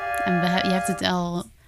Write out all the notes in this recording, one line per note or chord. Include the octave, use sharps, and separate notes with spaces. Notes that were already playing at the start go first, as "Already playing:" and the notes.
Already playing: G4 D5 F5 G#5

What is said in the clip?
En we, je hebt het al,